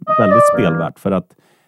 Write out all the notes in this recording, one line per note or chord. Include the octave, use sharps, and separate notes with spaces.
D#5
D5
G2 F3 A#3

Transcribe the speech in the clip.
väldigt spelvärt för att